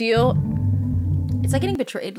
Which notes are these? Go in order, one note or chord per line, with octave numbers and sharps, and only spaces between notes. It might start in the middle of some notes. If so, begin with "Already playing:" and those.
G2 D3
E3
D3
A3
G2 B3
D3 C4
B3
F#2 C4
D4
D3
C4
G2 B3
C4
D3 B3